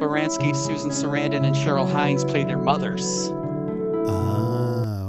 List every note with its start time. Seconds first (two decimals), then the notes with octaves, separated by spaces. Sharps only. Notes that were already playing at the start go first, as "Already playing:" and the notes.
Already playing: G#3 C#4
0.13 E4
0.39 C#3
0.64 G#3
0.89 C#4
1.15 E4
1.40 C#3
1.66 F#3
1.90 B3
2.16 E4
2.41 D3
2.67 F#3
2.92 B3
3.17 E4
3.43 D3
3.68 A3
3.93 E4
4.19 B2
4.44 B2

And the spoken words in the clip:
Baranski, Susan Sarandon, and Cheryl Hines play their mothers. ah,